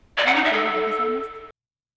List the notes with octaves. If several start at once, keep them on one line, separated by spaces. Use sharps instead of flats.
D5
F#5
D#4
E5
A4